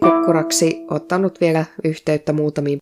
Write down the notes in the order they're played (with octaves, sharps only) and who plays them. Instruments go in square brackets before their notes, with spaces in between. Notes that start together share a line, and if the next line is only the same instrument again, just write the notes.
[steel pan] E4 D6